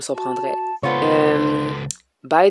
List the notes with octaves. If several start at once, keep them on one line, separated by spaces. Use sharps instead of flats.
F#4 A5
C#2 B3 F4 A4 C5 C#5 C6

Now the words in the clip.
surprendrait. by